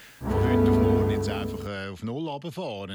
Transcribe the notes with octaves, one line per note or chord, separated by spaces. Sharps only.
C#2 G2 A3 B3